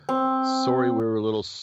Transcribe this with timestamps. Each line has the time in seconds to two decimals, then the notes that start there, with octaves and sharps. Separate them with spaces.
0.09 C4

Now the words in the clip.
Sorry, we were a little